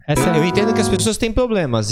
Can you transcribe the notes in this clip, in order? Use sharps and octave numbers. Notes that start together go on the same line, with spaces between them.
A3 B3 E4
G#2 A#3 F#4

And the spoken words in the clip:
Essa Eu, é- eu entendo que as pessoas têm problemas.